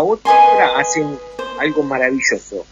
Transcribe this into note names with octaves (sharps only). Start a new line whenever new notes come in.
B4 D#5 G#5 C6
C5